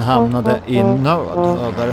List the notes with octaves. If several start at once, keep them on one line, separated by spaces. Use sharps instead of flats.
A#3
A3
G3
F3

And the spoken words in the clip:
hamnade i nöd över